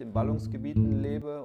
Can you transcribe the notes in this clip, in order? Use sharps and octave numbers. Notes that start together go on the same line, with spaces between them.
A2
A2